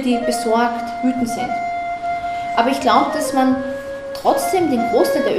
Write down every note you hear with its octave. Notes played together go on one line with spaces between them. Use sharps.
F5
D#5
F5
F5
F#5
F5
F5
F5
D#5
F5
D#5
C5
C#5
C#5
F5
F#5
F5
C#5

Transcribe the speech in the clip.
die besorgt, wütend sind. Aber ich glaube, dass man trotzdem den Großteil der